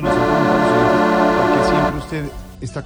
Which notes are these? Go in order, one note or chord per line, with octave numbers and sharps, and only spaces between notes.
F#3 A3 D4 F4